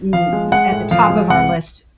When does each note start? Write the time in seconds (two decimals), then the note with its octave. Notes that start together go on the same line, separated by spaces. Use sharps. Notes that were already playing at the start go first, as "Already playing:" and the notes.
0.13 F3 F5
0.33 G#3
0.52 G#3 F#5
0.71 A2
0.91 F3 F5
1.10 G#3
1.30 C2 F#5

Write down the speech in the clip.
mm, at the top of our list,